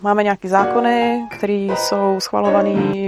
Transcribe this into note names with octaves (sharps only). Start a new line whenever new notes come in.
A#3 F#4 G#4 D5 F#5
G#5
D7
B4 C5 D#5 G5 A#5
D4 D#4 C5 C#5 D#5
G#2 D3 F3